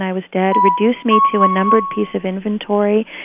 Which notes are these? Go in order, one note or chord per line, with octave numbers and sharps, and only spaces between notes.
B5
C#6
C#6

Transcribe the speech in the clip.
I was dead, reduce me to a numbered piece of inventory